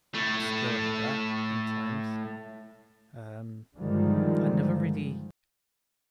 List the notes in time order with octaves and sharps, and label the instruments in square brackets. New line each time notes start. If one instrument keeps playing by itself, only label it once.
[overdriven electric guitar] A2 A3
[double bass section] G2 D3 D#3 F3 G3 G#3